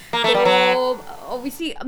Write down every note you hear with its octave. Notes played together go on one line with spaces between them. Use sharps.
A#3
A3
G3
F#3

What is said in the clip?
تو اوبیسلی